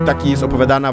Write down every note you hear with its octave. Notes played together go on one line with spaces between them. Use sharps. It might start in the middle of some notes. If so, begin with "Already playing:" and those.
Already playing: E2 E3
C#3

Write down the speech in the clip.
taki jest opowiadana